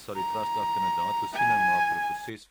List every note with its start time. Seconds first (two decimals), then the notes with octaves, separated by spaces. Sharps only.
0.16 A#5
1.34 G#5